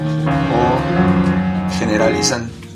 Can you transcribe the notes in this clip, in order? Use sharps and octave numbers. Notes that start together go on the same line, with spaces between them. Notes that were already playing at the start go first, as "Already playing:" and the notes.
Already playing: D#2 D#3
C#2 C#3
D#2 D#3
F2 F3
F3
F#2 F#3
G#2 G#3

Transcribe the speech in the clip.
O generalizan